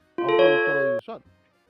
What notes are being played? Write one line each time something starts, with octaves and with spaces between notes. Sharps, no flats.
F4
A4
C#5